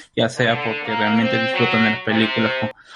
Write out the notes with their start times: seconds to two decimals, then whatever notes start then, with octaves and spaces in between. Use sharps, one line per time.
0.36 D3
0.82 A#3
1.19 C4
1.52 F#3
2.09 C3